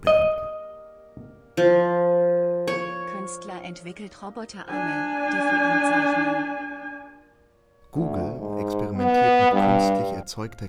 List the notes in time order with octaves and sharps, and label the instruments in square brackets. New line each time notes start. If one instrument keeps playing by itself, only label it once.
[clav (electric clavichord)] D#5
[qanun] F3
C#5
[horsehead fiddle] D4 G#5
[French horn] D2
G#2
B3
G2